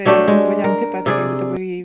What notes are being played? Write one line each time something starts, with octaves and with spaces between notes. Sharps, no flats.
F#3 A3 D4 G4
G#3
A#4
C3 G#4 D5